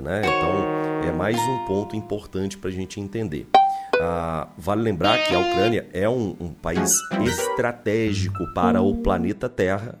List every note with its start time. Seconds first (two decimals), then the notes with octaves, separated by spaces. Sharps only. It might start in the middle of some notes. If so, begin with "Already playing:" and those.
0.23 D#3 F#4 C5 C#5
1.34 F4 A#5
3.54 G5
3.93 B4
5.04 D#4
5.32 F4
6.75 F3 G#3 A3 C#4 F#4 G#4
6.91 E6 F#6
7.11 E3 F3 G3 C4 E4
7.25 F2 A#4 F#6 G6 A#6 B6
7.38 G4 A#4 B4 C#5 B5
8.07 G2
8.35 E6
8.63 A#3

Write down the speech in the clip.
Né? Então, é mais um ponto importante para a gente entender. Ah, vale lembrar que a Ucrânia é um, um, país estratégico para o planeta Terra